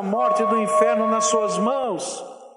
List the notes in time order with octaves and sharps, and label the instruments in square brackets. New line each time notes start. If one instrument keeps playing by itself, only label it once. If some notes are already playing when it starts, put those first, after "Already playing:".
[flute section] D#5 C#6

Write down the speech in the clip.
morte e do inferno nas suas mãos,